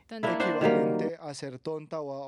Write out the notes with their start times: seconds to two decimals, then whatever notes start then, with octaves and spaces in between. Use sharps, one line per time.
0.23 A#3 D4 E4
0.40 D4 C5 F#5
0.61 D#3 F#3 G3 A#3